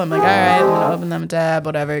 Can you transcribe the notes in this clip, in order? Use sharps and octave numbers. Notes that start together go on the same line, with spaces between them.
G4
G#2 F3 B3 G#4
G#4
D3 G#3 C4 G4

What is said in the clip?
I'm like, all right, I'm gonna open them a tab, whatever.